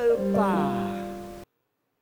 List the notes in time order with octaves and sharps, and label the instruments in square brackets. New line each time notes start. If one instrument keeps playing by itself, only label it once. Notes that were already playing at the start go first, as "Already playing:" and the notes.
[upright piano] D5
[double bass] G3 [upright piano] C5
[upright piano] D5
F4